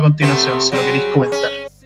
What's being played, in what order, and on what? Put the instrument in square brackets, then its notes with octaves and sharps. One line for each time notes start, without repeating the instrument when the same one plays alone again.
[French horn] C3 [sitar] A3 B3 C4
[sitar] F#3 G3 C4 [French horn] G#4
[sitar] C#4